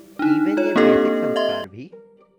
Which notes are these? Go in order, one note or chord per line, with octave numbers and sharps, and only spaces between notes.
D4 D#4
F4 C#5
A#3 C4 D4 G4 A4 D#5
D#5 E5 C6